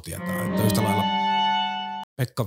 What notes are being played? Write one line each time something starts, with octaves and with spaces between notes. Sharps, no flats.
F3 F#3
F#2 G3 D#4
F#5 A5